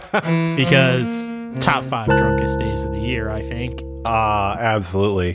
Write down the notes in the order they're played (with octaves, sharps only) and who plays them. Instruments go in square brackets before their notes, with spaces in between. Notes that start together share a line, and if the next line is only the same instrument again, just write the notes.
[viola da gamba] E3
F3
A#3
C3
[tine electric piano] C#2 E4 A#4 C5 A5 F#6